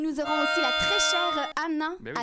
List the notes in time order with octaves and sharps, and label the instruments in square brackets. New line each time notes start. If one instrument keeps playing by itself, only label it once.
[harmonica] D#4 F5